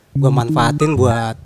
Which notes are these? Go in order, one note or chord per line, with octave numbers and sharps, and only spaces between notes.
C#3
D#3
D3
D#6
G2
G#5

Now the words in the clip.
gua manfaatin buat